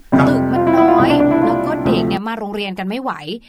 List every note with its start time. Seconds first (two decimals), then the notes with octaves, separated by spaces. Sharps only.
0.12 F2 C3 G3
0.56 F4
0.67 E4
0.77 E4
0.88 F4
0.98 C2 B2 G3 E4
1.10 D4
1.20 D4
1.31 E4
1.42 F4
1.85 D2 C3 F3 A3